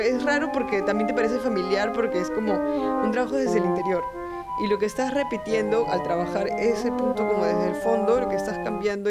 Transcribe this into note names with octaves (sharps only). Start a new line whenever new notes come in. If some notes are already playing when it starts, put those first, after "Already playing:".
Already playing: G4
B3 D4
D5
C4 G#5
G4
D4 G#4
F5
G#4
C5
C4 G#4
F5
G#4
C5
D#4
B4
D4 D#4
G#4
C4 D#4
B4
D#4
G#4
F3 F4
G5
B5
C5
F4
G5
B5
C5
C5
G#5
B5
D#5
D#3 C5
G#5
D3 B5
D#5
F3 D4
C5
G#3 F5
G4
B3 D4
C5
G#3 F5
G4
D4
D5
G3 G#5
G#4
G3 D4
D5
F3 G#5
G#4